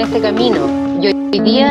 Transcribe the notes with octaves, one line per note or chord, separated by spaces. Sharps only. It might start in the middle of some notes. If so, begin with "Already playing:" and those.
Already playing: C#4
A4
F#4
F4
D#4
C#4
A3
A#3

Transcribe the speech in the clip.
este camino. Y hoy día